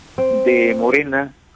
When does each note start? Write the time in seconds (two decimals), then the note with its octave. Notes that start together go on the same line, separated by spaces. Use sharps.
0.18 C4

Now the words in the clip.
de Morena,